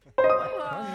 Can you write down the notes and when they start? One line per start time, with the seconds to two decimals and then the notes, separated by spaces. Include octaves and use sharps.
0.18 C5
0.24 D#5
0.30 D#6